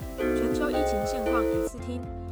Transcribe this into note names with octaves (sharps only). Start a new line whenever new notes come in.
B3 D#4 F#4 A4 C5
G#4 C5 D#5 G5
E4 A4 C5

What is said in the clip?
全球疫情现况一次听。